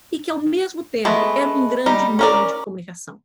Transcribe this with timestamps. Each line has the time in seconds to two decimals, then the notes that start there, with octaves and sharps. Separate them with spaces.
1.05 G#3 A3 B3
1.86 G3 D#4
2.19 C#4 A#4 D5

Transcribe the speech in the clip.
e que, ao mesmo tempo, era um grande meio de comunicação.